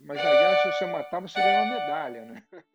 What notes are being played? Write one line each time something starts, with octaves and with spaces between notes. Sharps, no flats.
D5 F#5
D5 F#5